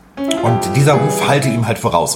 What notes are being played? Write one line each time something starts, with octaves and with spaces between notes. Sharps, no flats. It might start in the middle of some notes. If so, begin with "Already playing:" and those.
C#4
E4
F4
F2 G4
E3 G3 G#4
E4